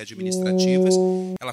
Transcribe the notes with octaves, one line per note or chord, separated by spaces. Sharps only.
F#3